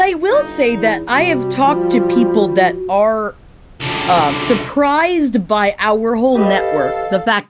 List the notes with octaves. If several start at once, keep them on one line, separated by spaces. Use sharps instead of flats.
G1 D#4
E2 E4
C3 G3 F#4
F3 F#4
C#2 D3
G4 A4 B4 D#5 F5